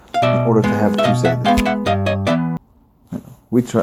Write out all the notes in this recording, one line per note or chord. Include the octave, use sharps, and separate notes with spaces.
F5
B2 D5 E5
G#3 B3
E5
B2 D#5 F5
E5 F#5
G#3 B3 F5 G5
E5 F#5
G2 D#5 F5
C#5 D#5
E3 G#3 B3 D5 E5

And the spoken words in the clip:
in order to have two seders. We try.